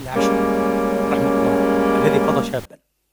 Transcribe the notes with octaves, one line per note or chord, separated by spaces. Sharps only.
G3 G#3 A#3 C#4